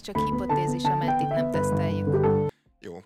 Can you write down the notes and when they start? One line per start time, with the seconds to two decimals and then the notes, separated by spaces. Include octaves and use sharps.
0.15 D2 B5
0.32 B3
0.49 D3 A5
0.67 B3
0.84 D3 A5
1.02 B3
1.08 G5
1.20 D3
1.31 E5
1.37 B3
1.54 G1 B4
1.72 G1
1.89 G1
2.07 D3
2.13 G4
2.23 G2 A4